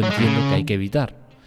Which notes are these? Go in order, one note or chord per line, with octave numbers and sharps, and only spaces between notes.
F#3
G#3
G#2
C#3